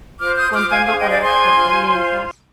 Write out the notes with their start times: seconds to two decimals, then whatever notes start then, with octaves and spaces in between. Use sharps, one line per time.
0.19 F4 C5 D6 F6
0.36 D#6 G6
0.53 F4 C5 D6 F6
0.71 F5 G#5
0.87 D4 G#4 C5 F5 G#5
0.99 D#5 G5
1.10 D5 F5
1.21 D4 G#4 C5 G#5 C6
1.55 F4 C5
1.89 F4 C5